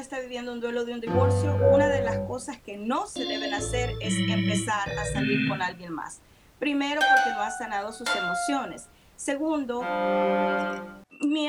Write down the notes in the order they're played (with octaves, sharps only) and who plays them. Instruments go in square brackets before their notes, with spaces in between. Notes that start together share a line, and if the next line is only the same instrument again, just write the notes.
[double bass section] G2 [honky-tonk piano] F3 B3
[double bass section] G#1 G2 [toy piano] B4 C#5 F#5
[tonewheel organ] C#4 F4 D5 F5
A1 A2 A4
A2 F#3 G3 E4
A#1 A#2 D#3 B4 D5
B2 D3 D#3 G#3 A3 C4
[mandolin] G5
F#5
F5
[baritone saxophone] F3 [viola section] G3 D4 [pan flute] C5